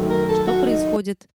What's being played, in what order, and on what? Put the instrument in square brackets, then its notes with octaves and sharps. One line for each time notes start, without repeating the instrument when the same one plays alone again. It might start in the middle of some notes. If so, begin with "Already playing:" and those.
Already playing: [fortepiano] F#2 D#3 A3
[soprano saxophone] A#4
A4
F#4
D#4